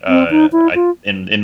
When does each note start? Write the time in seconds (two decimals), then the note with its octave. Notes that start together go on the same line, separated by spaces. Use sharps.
0.08 C4
0.31 D#4
0.52 E4
0.75 F4